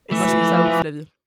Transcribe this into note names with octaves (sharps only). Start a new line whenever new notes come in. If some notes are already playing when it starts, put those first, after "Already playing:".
E3 A3
F3
F3